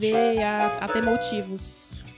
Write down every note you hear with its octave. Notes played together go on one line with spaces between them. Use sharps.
G4 C5 C#5 F5 F#5
G#5
G#4 C5 C#5 F5 G#5
D#4 A4 B4 C#5 D5
B4 F5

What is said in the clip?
viver, a, a ter motivos.